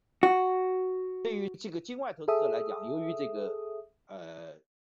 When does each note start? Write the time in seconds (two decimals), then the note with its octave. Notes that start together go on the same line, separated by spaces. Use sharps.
0.23 F#4
2.28 G#4 A4 E5 D#6